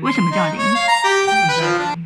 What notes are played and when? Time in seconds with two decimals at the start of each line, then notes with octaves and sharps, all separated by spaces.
0.05 C6
0.31 D#4
0.58 C#5
0.75 F5
0.88 A#5
1.04 G4
1.27 G5
1.49 B4
1.61 F3
1.79 D4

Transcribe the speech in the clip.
为什么叫零？为什么叫零？